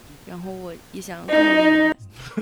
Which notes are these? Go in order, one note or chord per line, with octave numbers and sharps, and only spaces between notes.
D#4